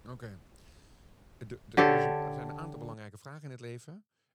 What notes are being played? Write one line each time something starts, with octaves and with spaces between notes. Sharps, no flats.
D3 G4 A4 C#5